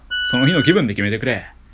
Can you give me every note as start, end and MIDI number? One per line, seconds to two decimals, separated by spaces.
0.11 0.73 90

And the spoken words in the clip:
その日の気分で決めてくれ。